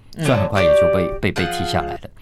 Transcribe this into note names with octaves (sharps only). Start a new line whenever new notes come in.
D3 F#3 C#4
F#4 G4 D5
F3 F4 G#4 F#5